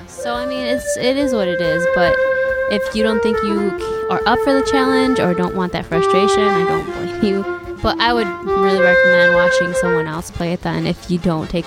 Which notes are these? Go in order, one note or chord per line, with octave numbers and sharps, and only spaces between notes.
C5
D5
C5
C5
A#4
A4
E4
F4
A4
G4
F4
E4
E4
F4
G4
C5
C5
A#4